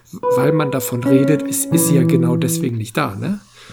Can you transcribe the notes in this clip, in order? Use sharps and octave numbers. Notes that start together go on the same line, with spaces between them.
B4
C#4
E3